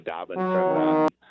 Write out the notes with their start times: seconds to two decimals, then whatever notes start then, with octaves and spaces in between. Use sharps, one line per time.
0.36 F#3
0.68 D#3